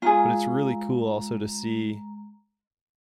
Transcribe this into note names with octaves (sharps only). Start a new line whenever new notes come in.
G#3 F4 G#4 A#5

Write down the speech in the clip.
But it's really cool also to see